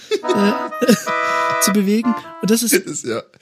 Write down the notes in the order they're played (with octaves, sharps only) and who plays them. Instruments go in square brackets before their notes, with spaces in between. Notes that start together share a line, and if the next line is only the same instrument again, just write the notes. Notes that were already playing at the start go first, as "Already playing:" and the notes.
[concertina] B3 D#4 E4
D#5
E4 B4 D#5 E5 D6
D4 F4
E4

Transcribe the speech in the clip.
äh, zu bewegen. Und das ist, Das ist ja,